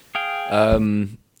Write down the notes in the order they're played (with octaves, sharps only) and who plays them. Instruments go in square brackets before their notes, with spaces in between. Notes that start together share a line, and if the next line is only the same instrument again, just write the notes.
[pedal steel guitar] G#4 F5 G5
[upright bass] D3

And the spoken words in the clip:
Um,